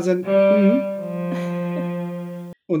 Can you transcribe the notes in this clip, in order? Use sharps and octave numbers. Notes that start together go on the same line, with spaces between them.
G3
F3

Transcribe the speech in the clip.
sind. Mhm. Und